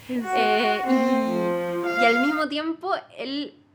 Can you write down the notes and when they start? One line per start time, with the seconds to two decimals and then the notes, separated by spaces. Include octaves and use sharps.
0.21 F#4
0.86 C4
1.27 F3
1.85 F5